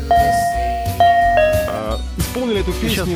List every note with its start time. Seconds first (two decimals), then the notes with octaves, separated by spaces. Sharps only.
0.11 F5
1.00 F5
1.37 D#5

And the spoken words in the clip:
the sea. А, Исполнили эту Сейчас песню...